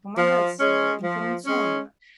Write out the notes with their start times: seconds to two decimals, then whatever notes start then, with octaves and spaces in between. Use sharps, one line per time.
0.16 F3
0.60 G#3 C#4
1.02 F3
1.46 G#3 C#4